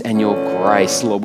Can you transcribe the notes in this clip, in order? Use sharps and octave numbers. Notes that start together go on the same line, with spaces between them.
A#2 D3 E3 A3 C#4